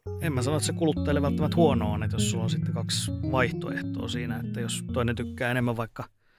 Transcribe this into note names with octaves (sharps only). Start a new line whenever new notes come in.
F#2 G#4
C#3
G#2 F#4
G#2
F3
F3
F2 C#4
F2 C#4
F3 A#3
G#2 G#3
F3 A#3
F2
D#3
G#2
A#2 G#3
F3
D#3
G#2
F3
A#2
F2 C#4
D#3 D#4
F3 F#4
F3 F4
F3 C#4
G#2 C#4
F2 A#3
D#3 B3
A#2 A#3
A#2 G#3
F3 A#3
F3
F2 A#3
F2
A#3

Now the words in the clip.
en mä sano, että se kuluttajalle välttämättä huono on, että jos sulla on sitten kaksi vaihtoehtoa siinä, että jos toinen tykkää enemmän vaikka,